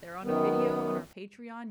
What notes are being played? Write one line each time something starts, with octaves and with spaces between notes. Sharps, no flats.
F#2 D#3 B3